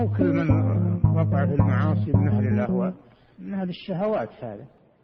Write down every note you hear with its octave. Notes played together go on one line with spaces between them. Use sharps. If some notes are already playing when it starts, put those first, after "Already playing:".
Already playing: G#2
C#4
G#2 C4
F3
G#2 D#3
F3
G#2 F3
G#2 F#3
G#3
G#3
F#3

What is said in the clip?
هو كل من وقع في المعاصي من أهل الأهواء. من أهل الشهوات هذا